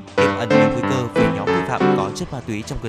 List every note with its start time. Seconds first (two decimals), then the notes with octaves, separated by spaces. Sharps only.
0.18 G2 B4
0.50 D3 A3 C4 C5
0.83 G2
1.16 E3 A3 C4 B4
1.47 F#2 A4
1.80 D3 G3 C4 F#4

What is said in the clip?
tiềm ẩn nhiều nguy cơ về nhóm vi phạm có chất ma túy trong cơ